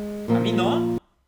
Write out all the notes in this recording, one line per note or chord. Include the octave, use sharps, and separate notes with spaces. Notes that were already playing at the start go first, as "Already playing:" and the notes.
Already playing: G#3
A#2 F3 A#3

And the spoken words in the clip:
a mí no,